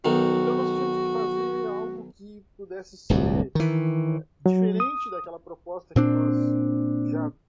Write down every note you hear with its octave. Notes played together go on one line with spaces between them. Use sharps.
B1 D#3 F#4
D1 C2 G2
D#3 E3
F#3
D#6
A#2 C4 D4